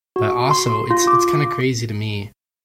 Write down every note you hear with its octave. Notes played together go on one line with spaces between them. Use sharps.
F#4
C6
F4
D6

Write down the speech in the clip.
But also it's it's kind of crazy to me